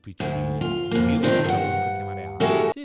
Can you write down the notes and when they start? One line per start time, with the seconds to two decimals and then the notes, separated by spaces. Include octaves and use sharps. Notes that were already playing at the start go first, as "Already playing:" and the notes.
0.20 D2
0.61 F4
0.91 F2 A#3
1.23 D#3 C4 D4 D#4 F4
1.44 G2 F#5
2.40 G#3 E4 F#4 G4 A4 A#4